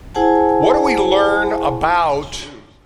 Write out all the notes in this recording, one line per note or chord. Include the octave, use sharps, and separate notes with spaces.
E4 G#4 C5 F#5 G#5 A5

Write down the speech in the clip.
What do we learn about